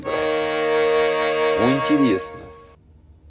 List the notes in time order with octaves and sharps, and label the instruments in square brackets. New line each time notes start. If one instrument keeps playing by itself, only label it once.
[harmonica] D#3 A#3 C#5